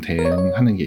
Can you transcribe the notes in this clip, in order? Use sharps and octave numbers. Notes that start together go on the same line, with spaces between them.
A#4
C#5
D#5
C#5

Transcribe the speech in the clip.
대응하는 게